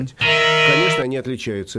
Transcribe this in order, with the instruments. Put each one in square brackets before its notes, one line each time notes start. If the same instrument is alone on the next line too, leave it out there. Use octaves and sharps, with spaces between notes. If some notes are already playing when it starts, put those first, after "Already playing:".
[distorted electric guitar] D#3 D#4 [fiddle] A#4 E5